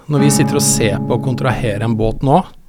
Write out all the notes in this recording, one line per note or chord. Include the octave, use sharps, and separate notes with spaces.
A2 C#3 G#3 D4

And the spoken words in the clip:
Når vi sitter og ser på å kontrahere en båt nå,